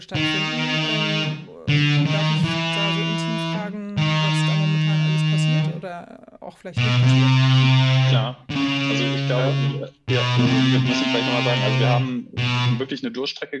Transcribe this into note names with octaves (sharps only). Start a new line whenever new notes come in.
D#3
D3
D#3
E3
D#3
B2
C3
D3
C#3
B2
B2
C3
C3
B2